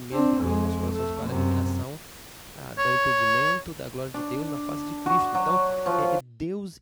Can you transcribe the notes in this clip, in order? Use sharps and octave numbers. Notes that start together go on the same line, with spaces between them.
C4 D4
F2 G#3
A3
F#2 C3
C#5
D4
F#4
F#3
F3